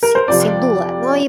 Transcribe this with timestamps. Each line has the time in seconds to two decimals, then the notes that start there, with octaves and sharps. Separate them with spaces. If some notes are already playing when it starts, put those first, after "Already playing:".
0.03 A#4
0.15 C5
0.28 F2 C3 F3 D5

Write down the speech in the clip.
sin duda, ¿no? Y